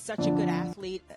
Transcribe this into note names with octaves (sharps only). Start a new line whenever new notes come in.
F2 D3 F3 D4